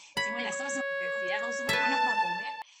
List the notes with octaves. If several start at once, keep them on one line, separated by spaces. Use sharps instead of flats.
C#5 B5
B4 E5 A5